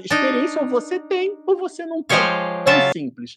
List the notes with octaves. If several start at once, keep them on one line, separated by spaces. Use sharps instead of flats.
D4 D#4
F3 G#3 G4 G#4 C#5 F5
C#3 F#3 F4 E5 A5